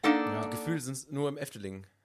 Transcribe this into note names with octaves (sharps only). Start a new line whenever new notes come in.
A#3 D4 D#4 A4 F#5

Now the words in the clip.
Ja. gefühlt sind es nur im Efteling,